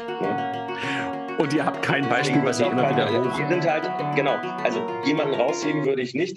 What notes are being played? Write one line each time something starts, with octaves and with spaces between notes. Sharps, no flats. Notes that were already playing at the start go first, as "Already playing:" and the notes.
Already playing: A#3
F#4
C#4
A#3
A#3
F#4
C#4
A#3
A#3
F#4
C#4
A#3
A#3
F#4
C#4
D3
E4
B3
F#3
D3
E4
B3
F#3
D3
E4
B3
F#3
D3
E4
B3
F#3
A3
A#4
F4
C#4
A3
A#4
F4
C#4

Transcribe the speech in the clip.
Ne? Und ihr habt kein Beispiel, was ihr immer wieder hoch. Die sind halt, genau, also jemanden rausheben würde ich nicht.